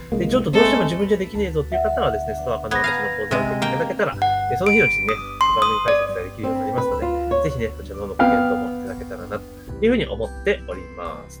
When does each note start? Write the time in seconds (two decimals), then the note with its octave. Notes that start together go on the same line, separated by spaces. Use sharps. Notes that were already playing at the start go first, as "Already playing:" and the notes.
0.12 C2 G#3 A#3
0.53 G#3 A3 C4 A4
1.72 E5 F#5
2.71 B3 G#6 A#6
2.84 F5 G#5 A#5
3.31 C3 G#3
3.62 A#3 G5
4.22 F#5
4.67 D7
5.09 D#6
5.41 C6
5.62 D#6
5.88 D5
6.43 C4
6.78 B4
7.02 F4
7.31 C#5
8.19 B3 F5 G5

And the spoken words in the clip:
で、ちょっとどうしても自分じゃできねえぞっていう方はですね、ストア化の私の講座を受けていただけたら、その日のうちにね、番組解説ができるようになりますので、ぜひね、こちらの方のご検討もいただけたらなというふうに思っております。